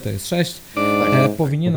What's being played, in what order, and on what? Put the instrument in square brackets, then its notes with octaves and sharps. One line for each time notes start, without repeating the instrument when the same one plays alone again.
[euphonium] G#2 [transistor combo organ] D4 D5